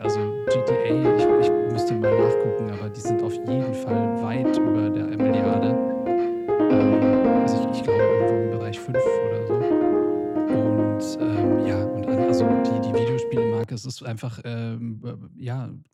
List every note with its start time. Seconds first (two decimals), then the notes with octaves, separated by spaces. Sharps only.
0.05 G#4
0.47 C5
0.68 A#4
0.90 D#4
1.05 G#4
1.19 F4
1.29 G#4
1.39 F4
1.76 F4
2.04 C5
2.11 A#4
2.19 G#4
3.05 F4
3.48 C4
3.90 A#3
4.34 C4
4.44 D#4
4.56 D#4
4.66 D#4
5.20 C4
5.29 A#3
5.46 A#3
5.62 C4
6.06 F4
6.48 G#4
6.59 D#4
6.70 C4
6.80 C4
6.92 D#4
7.02 C4
7.13 C4
7.24 A#3
7.35 C4
7.88 A#4
7.99 C5
8.09 A#4
8.20 F4
8.94 C5
9.06 A#4
9.50 G#4
9.61 F4
9.71 D#4
9.81 F4
9.93 G#4
10.36 D#4
10.50 C4
10.65 D#4
10.78 D#4
11.21 D#4
11.35 F4
11.44 C4
11.50 D#4
11.64 C4
12.08 C4
12.17 F4
12.29 C4
12.40 A#3
12.50 C4
12.94 A#4
13.37 A#4